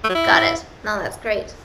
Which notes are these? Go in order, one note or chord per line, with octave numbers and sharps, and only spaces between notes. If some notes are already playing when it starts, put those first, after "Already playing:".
A3
F#3
E4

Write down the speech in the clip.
Got it. No, that's great.